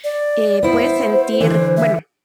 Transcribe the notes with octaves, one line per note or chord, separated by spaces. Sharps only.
D5
B3 E4 C5
D3 E3 C5
E5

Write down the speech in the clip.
Eh, puedes sentir, bueno,